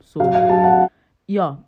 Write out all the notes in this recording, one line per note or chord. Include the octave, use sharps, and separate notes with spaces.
F#3 F5
F5
F#3 A5
F#5